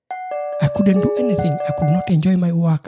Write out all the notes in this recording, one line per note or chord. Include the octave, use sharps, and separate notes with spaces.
F#5
D5
D5
D5
G#4
D5
F#5
D5
F#5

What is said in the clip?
I couldn't do anything. I could not enjoy my work.